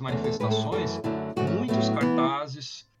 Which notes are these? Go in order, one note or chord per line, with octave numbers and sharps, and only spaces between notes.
E2 D3 A3 C#4
A4
A2 G#3 B4
A4
F#2 E3 A3 A4
F#2 D3 F#3 A3 E4
G#2 F#3 A3 F#4
C#4
A2 F#3 A3 B3
E3 B3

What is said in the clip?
manifestações, muitos cartazes,